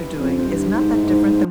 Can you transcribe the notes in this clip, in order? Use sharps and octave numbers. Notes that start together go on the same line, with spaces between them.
F2
G2
G#2
G#2